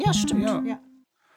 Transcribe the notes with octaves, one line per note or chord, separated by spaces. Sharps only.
D#3
G#3
D4
G#3
C4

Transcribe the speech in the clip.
Ja, stimmt. Ja.